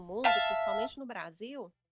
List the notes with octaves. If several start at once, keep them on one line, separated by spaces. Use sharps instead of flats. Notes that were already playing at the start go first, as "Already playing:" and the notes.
E5 F5 A5